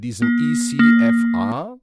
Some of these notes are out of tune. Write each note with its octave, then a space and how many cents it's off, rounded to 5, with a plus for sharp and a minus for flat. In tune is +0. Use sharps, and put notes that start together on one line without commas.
A#3 +40
A#3 +0